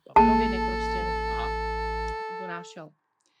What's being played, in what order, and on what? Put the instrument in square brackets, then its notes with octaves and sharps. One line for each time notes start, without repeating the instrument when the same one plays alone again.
[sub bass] A1 [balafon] A#3 G#4 [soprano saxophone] A4 [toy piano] A5